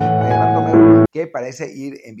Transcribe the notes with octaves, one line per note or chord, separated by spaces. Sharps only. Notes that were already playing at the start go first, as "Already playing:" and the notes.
Already playing: A2 E3 F#5
F#5
G#5
A2 E3